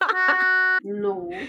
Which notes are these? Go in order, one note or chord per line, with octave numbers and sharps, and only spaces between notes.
F#4
F#4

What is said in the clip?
No.